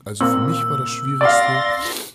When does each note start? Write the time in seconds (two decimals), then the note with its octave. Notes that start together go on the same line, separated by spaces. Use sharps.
0.21 A#2 A#3 C4 E6
1.21 D5 F5 C6 A6 A#6